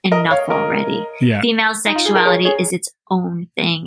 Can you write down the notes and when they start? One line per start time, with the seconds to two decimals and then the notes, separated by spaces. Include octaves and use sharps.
0.11 A#4 D#5
0.31 C#5 F5
0.50 A#4 D#5
1.86 D#4
1.95 F4
2.05 G#4
2.16 A#4
2.25 G#4 C#5
2.45 G#4 C#5